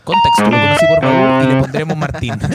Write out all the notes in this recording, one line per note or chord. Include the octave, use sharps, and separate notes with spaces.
A#5
G#2
D4
E5
C3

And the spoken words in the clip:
Contexto, lo Mm. conocí por Badu y le pondremos Martín.